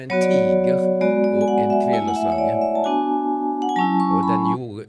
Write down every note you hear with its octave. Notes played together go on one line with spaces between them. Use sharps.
F#3 B3 F#4 C#5
D5
C#5
G#3 B3 F#4 D5
D5
G#5
F#5
E5
A3 E4 G#5
F#5
E5
C#5
D5
E5
A5
B3 D4 F#4 G#5
F#5
G#5
F#3 C#4 E4 A5
C#6
B5